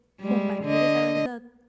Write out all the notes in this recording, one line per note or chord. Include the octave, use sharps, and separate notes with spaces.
G3 G#3
D3 D#5